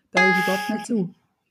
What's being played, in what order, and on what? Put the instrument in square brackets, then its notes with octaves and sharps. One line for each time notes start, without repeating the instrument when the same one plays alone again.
[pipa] G#4